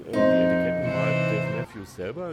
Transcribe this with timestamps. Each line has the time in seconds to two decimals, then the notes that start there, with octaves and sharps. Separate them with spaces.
0.13 F2 C4 D#4 C5
0.82 C3 E3 C5 C#7